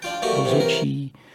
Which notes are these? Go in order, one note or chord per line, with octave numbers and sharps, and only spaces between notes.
D4 F4 G5
A3 A#3 F#4 G4
C3 E3
A#4